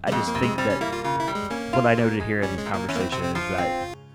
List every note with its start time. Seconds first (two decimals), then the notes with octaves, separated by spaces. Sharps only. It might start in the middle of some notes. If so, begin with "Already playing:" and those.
0.07 G3
0.12 F2 G#3
0.28 A#3
0.35 C3
0.43 G#3
0.58 G3 C4
0.70 C#4
0.81 A#3 E4
0.93 F4
1.04 C#3 F4
1.20 E4
1.28 G3
1.35 G#3
1.50 A#3 C#4
1.73 F4
1.97 A#2
2.20 G#3
2.42 G3 C#4
2.58 G#3
2.66 A#2
2.74 A#3
2.88 E2 C#4
2.96 A#3
3.00 C4
3.12 C3 C4
3.23 C4
3.35 F3 F4
3.58 C4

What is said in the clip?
I just think that what I noted here in this conversation is that